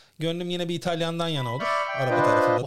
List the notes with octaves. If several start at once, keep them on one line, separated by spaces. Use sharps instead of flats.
B5
D5 E5 B5 C#6 F6 G6
G5
D4 F4 B4 C5 D#5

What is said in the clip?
Gönlüm yine bir İtalyan'dan yana olur. Araba tarafında da.